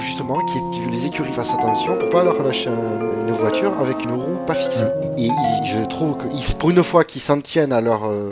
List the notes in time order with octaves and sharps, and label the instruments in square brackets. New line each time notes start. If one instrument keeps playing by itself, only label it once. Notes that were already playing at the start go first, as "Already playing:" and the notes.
Already playing: [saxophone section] F2 C#3 F3 C4 [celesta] A5
[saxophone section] F2 C#3 F3 [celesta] A#5
[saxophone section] F2 D#3 A#3 D#4 F#4
[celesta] A5
F#5
A5
[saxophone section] A2 F#3 A3 C4 F4 [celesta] A#4
[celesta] A4
F#4
A4
[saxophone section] C3 F#3 A#3 F4
[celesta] A4
[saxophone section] A#2 A3 C4 D#4 [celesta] A4
[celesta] C5
[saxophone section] C#3 F3 C4
[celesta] C#5
C5
C#5
[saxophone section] F2 C3 D#3
[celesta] A5
F#5
F5
F#5
[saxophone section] F2 C#3 A3 C4
C#3 F#3 A3